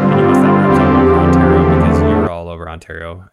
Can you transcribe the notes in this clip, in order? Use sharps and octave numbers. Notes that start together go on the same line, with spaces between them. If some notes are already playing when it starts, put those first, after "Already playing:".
Already playing: G2 D3 G3 C4 F4
E2 D3 F3 C4 G4
E2 D3 A3